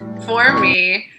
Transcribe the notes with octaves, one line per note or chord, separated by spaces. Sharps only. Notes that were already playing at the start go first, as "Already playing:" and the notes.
Already playing: A2 E3 G3
F2 C3 E3 C#6